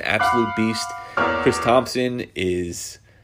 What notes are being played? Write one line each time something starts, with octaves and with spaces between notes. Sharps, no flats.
F5 F#5 B5 D6 F#6
E2 A#3 C#5 D5 D6 F6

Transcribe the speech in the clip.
absolute beast. Chris Thompson is,